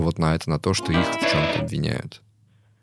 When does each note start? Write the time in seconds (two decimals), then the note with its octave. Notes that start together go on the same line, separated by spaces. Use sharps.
0.78 C#4 F4
0.94 A#2 D#3 E4 G4
1.23 D4 D#4 B4 C#5 E5